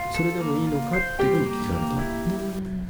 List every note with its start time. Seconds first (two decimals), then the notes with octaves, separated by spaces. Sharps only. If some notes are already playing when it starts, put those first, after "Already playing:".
Already playing: F4
0.15 A4
0.40 A#3
0.67 F4
0.93 C5
1.19 G3 G4 G5
1.46 A#3
1.73 A#3
1.99 E4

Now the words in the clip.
それでもいいのかっていうふうに聞かれたの。